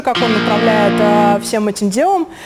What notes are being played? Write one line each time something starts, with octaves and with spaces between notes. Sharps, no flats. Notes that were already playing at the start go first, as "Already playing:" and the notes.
F3 A#3